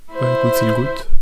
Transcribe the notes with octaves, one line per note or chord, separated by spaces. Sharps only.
E4 C5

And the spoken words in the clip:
bah écoute, c'est le goutte.